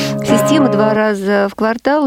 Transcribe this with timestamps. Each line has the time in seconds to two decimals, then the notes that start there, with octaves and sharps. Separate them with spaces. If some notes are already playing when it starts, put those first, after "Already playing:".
Already playing: C#3 G#3
0.28 C#3 G#3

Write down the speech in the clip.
система два раза в квартал.